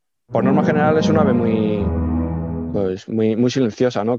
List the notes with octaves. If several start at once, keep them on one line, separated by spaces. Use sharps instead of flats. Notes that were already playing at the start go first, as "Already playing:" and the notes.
G#2 B2 D3 F3 G3 A#3
F#1 G2 F3 G#3 A#3
E2 G#2